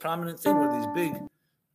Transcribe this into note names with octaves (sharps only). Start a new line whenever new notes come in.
D4